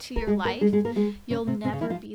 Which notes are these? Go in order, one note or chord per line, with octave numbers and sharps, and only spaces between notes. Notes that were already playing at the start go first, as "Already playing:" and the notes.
A#4
G#3 G#4
A#3 A#4
G#3 G#4
G#3 G#4
A#3 A#4
G#3 G#4
C#3 C#4
C3 C4
C3 C4
C#3 C#4
E3 E4
F3 F4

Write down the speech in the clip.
to your life, you'll never be